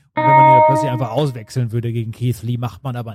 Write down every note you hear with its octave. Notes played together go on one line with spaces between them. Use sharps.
D#4